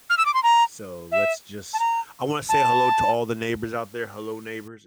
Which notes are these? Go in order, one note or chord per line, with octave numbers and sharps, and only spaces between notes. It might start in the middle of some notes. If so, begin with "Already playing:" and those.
F6
E6
D6
C6
A#5
E5
A5
A#5
A5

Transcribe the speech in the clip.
So let's just, I want to say hello to all the neighbors out there. Hello, neighbors.